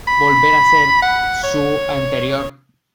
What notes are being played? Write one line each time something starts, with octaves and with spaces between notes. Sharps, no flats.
B5
F#5
C#5